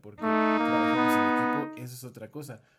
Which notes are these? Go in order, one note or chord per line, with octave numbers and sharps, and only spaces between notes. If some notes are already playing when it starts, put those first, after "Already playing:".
A3 D#4
A#3
B3